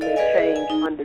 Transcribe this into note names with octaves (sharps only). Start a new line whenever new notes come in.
A4 D5 D#5 F5
G#4 B4 D5 D#5 F5 G#5
G#4
G#5
D#4